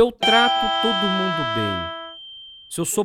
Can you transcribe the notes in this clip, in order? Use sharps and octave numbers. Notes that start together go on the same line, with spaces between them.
E4 G5 G7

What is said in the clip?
eu trato todo mundo bem, se eu sou